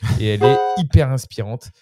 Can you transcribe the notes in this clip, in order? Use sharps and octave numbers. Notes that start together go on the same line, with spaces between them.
G#4 C5 F#5 B5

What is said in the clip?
et elle est hyper inspirante.